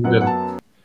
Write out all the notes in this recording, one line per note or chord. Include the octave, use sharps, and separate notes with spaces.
F#2 F#3 B3 F#5
F#5
A5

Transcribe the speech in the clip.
Guilherme.